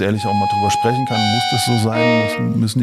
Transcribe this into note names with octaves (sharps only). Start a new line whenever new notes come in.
G#5
F#5 G5
A#3 D#4